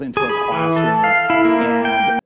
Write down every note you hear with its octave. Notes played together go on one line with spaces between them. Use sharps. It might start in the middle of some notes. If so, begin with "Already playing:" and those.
G#4
B5
E3
A4
F5
E4
A#3
G5